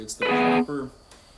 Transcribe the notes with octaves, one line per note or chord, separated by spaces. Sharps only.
B3 G#4 A4 B4